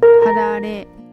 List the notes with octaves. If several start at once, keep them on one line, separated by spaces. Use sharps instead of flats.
A#4
A#4